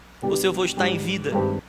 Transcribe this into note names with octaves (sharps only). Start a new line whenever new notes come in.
B2 G3 D4 G4
G#2 G3 D4 G4
G2 D#3 G#3 C4 G4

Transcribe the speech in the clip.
ou se eu vou estar em vida.